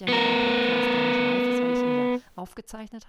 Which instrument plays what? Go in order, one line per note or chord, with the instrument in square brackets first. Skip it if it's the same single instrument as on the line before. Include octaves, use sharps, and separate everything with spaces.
[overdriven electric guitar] B3 A#4